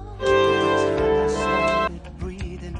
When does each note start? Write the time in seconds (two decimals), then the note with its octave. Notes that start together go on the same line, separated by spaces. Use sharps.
0.22 D3 G3 E4 G4 C5
0.96 A4
1.34 C5 E5